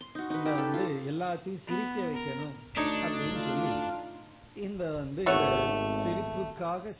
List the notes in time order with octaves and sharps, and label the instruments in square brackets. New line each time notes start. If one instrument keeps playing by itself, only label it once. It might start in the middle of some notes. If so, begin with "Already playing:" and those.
[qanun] C6
D#4 F#4
D#4 B4
G4
A4
F4 G4
[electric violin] B3
A#4
[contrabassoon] D2 [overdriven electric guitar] D4 [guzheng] D#4 C#5
[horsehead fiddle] F4 F5
[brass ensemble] G#1 [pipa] A3 B3 C#5